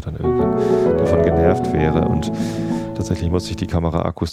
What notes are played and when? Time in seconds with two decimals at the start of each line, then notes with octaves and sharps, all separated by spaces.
0.24 B2 F#4
0.39 F#3 A3 A4
0.54 B2 G#4
0.69 F#3 A3 A4
0.86 E2 B4
0.95 C#5
1.01 C#3 G#3 D5
1.16 E2 E5
1.32 C#3 G#3 F#5
1.48 B2
1.63 F#3 A3
1.78 B2 G#5
1.94 F#3 A3
2.10 A2
2.25 E3 A3
2.40 A2
2.56 E3 A3
2.70 A2 A5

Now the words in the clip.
dann irgendwann davon genervt wäre. Und tatsächlich muss ich die Kameraakkus